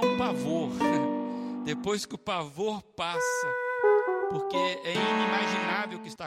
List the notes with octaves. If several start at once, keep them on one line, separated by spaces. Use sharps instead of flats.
G3 B3 C4 B4
D4 A#4 D5
B4
G#4
F#4
G4
C#4 B5
F#3 G3 A3 D#4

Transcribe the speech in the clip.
um pavor, depois que o pavor passa, porque é inimaginável o que está